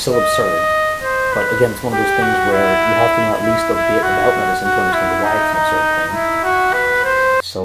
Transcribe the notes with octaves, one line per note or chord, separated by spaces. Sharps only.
D#5
D#5
C5
B4
G4
F#4
E4
E4
E4
F#4
F#4
E4
D#4
D#4
E4
F#4
B4
C5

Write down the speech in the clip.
so absurd, but again, it's one of those things where you have to know at least a bit about medicine to understand why it's an absurd claim so